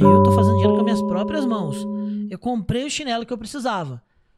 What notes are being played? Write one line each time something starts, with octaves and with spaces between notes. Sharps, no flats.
G2 G4 C#5 B5
G#3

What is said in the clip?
E eu tô fazendo dinheiro com as minhas próprias mãos. Eu comprei o chinelo que eu precisava.